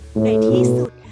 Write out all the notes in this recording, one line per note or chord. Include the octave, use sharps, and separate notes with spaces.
A2
B2